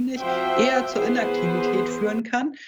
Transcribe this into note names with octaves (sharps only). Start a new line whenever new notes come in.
F3 C4 F#4 C5 E5 G5
E3 B3 G#4 B4 C5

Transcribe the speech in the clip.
nicht, eher zur Inaktivität führen kann.